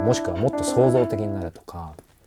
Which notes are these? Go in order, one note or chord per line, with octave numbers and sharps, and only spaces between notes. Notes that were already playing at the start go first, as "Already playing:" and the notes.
Already playing: D4 E4
D4
C4
E4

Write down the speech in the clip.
もしくはもっと創造的になるとか。